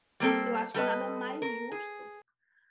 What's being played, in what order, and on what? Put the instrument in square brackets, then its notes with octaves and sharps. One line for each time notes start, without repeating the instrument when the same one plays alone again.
[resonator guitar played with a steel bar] G3 A#3 C4 A4
G3 A4 B4 D#5
A#4
G#4